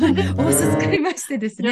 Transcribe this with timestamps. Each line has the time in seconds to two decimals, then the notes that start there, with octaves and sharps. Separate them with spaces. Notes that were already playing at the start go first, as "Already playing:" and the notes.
Already playing: F#2
0.38 C3
0.46 C#3
0.54 D3
0.61 G#2 D#3
0.74 A2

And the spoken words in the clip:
おすかりましてですね。